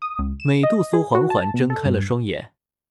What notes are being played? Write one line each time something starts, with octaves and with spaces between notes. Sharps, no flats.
D#6
C#2
E7
D#5
G#4
F#4
A5
B2
A4
G2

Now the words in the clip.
美杜莎缓缓睁开了双眼，